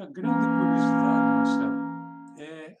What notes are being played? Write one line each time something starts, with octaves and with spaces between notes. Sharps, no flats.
E3 A#3 C#4